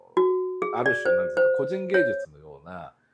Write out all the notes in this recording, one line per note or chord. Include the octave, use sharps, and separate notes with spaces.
F#4
G#4
D5
C5
C5
C#5